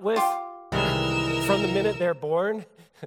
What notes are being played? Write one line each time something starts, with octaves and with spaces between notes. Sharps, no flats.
F4 G4
C2 D#3 E3 G3 G#3 A#4 E6